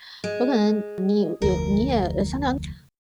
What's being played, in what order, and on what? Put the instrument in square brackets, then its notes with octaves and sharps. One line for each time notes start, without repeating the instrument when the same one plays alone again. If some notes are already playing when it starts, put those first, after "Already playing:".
[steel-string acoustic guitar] G#3
[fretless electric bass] F1 D2 F3 [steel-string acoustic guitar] A#4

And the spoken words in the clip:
有可能你也你也相当，